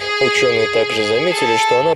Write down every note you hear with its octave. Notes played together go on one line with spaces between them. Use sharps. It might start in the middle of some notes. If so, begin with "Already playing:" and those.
Already playing: G#4
G#4
A4